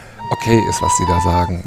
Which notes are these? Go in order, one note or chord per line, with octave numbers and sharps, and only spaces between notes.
A#5
B5
A5